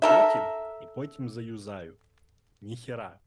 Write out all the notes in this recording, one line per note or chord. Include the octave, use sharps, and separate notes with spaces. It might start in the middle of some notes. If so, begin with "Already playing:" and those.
A4 A#4 E5